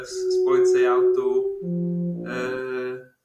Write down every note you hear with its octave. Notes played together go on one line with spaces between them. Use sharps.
F#4
G4
F3
A#1